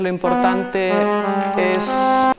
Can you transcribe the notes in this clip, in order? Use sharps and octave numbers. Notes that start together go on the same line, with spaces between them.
B3
G#3
G3
G#3
C4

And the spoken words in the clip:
lo importante, es